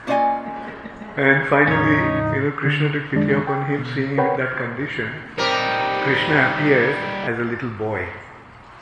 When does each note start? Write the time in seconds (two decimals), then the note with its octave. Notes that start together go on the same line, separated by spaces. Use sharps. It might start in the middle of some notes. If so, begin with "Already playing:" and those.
0.07 A#3 C#4 F4 D5 D#5 G#5
1.67 E2 A2 C#3 F3 C#4 D#4 C#5
2.65 D3
3.14 F#2 D#3 G#3 D4
3.47 G5
3.78 B2
4.18 A#4 B4 C#5 F#5 G5 B5
4.41 F6
5.38 G3 C4 D#4 G4 A#4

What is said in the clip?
And finally, you know, Krishna took pity upon him, seeing him in that condition. Krishna appeared as a little boy